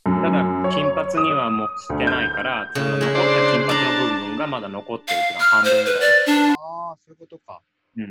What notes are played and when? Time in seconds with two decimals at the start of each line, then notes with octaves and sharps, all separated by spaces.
0.06 F#2
0.64 C#5
1.17 D#6
1.90 D2
2.07 G6
2.75 C#3
3.01 G#3 E4
3.15 D4 C5
3.69 D4 A5 A#5
5.08 F5
5.40 F6
5.64 C5
5.86 B4
6.00 D5
6.26 D4